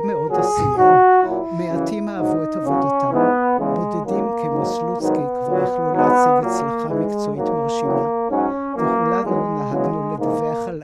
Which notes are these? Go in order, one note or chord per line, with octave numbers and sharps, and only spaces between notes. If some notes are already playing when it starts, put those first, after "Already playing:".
Already playing: A#4
A#2 F#3 G#4
G#2 F#3 F#4
A#2 F#3 E4
F#2 C#3 E3
G#2 F#3 D#4
E2 C#3 F#3 C#4
G#2 E3 B3
E2 C#3 E3 G#3
F#2 D#3 F#3 A#3
G#2 D#3 F#3
G#2 D#3 F#3 B3
A#2 F#3
G#2 F#3 B3
A#2 F#3 A#3
G#2 E3 G#3
G#2 F#3 A#3
E2 C#3 F#3
G#2 F#3 C#4
F#2 E3 A#3
E2 D#3 F#3 G#3
E2 C#3 F#3 G#3
G#2 E3 A#3